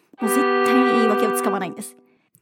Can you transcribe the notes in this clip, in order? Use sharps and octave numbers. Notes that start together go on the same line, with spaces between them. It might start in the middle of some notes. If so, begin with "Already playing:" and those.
B3 G4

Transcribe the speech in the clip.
もう絶対に言い訳を使わないんです。